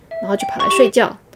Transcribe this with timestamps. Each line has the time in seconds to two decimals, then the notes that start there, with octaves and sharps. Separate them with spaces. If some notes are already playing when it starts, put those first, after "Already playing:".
0.11 E5
0.41 G5
0.60 C#6
0.70 G4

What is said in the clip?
然后就跑来睡觉，